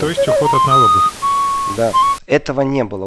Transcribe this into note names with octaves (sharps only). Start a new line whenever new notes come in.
C#5
D#5
C#5
A#5
C6
D#6
C#6
C6
C#6